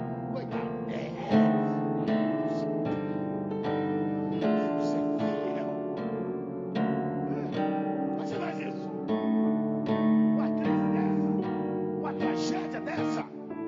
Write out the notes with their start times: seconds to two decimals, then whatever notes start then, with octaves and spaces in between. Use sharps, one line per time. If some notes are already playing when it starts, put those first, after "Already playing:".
Already playing: D2 C3 F3 A#3
0.51 D2 C3 F3 A#3
1.29 D#2 D3 A3 C4 D#4
2.07 D#2 D3 A3 C4 D#4
2.85 G2 D3 G3 C4 D#4
3.63 G2 D3 G3 C4 D#4
4.41 F2 D3 A3 D4 F4
5.18 F2 D3 A3 D4 F4
5.97 D2 D3 F3 A#3
6.75 D2 D3 F3 A#3
7.52 C3 D#3 G3
8.30 C3 D#3 G3
9.08 A2 A3 D#4
9.86 A2 A3 D#4
10.64 G2 D#3 G3 A#3
11.42 G2 D#3 G3 A#3
12.20 F2 D#3 A#3 D#4
12.97 D#3 A#3 D#4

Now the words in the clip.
Coitado. É. Deus é- Deus é fiel. É. Mas você faz isso? Uma crise dessa? Uma tragédia dessa?